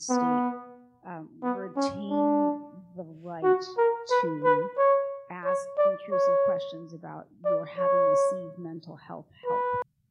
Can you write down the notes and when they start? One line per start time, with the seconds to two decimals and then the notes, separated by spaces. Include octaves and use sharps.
0.09 B3
1.43 B3
1.76 C#4
2.10 D4
3.43 F#4
3.77 A#4
4.11 B4
4.44 B4
4.78 C#5
5.45 C#5
5.78 D5
6.12 C#5
7.45 D5
7.78 C#5
9.46 B4